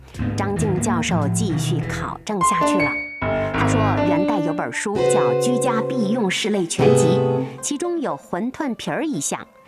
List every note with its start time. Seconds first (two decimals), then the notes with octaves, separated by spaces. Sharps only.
0.19 D2 G#2 B3
0.56 F2 G#2 D#3 E3
0.73 D1 A2 A#3
1.09 A2 F3
1.49 B2 D#3 E3
1.81 E1 A#1 E3
2.41 C6
2.61 D4
2.80 C#7
3.22 G1
3.54 G#1
3.97 D4
4.95 C#3 F#4 B4 C5
6.78 G#2 C3 A3 B3 G#4 A4